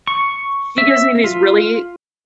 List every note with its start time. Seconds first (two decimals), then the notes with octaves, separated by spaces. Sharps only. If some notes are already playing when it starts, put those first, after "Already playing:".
0.07 C#6
0.78 E5
1.24 F4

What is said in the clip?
She gives me these really